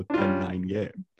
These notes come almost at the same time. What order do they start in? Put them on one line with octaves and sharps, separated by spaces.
D4 F4 G3 C#4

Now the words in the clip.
a 10-9 game.